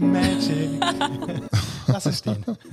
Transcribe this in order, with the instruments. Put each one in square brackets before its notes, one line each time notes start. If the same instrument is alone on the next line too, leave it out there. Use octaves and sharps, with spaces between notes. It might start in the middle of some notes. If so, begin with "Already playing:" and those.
[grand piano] A#2 C#3 C#4
A#2
F#3
A3